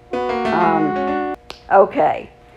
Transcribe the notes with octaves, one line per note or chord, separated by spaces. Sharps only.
B3 F#4
A#3
A3
G#3
C#4
D4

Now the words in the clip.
Um, okay,